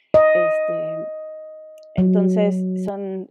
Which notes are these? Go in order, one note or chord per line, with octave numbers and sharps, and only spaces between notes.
D#5
F#3